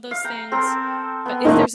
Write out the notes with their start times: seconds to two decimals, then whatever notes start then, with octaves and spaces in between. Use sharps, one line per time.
0.11 F5
0.24 G5 A#5
0.52 C4 A4 A#4
1.26 B3
1.45 D#3 F3 A3 A#3 D#4 B4